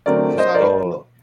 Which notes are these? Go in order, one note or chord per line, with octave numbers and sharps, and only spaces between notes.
D3 F#3 A3 C4 A#4 D5
C5 D#5
A#4 D5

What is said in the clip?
Eso Tú es sabes, todo.